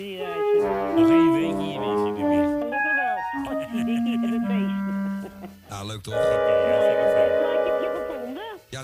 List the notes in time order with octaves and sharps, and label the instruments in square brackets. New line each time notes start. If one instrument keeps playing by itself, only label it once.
[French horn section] G#4
G2
E4
G2
G#2
D4
[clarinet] G#5
F#5
A#5
C#4
D#5
A#3
G3
[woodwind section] G#3 C#4 A#4 B4 D5 D#5